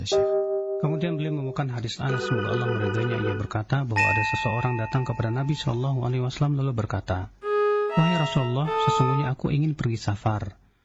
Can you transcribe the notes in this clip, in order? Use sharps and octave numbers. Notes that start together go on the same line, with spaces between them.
G4 D#5
G3 F#4 A4 B4 D#6 F#6
A5 A#6 D#7 E7
G#4
E5 A#5
A4 D#6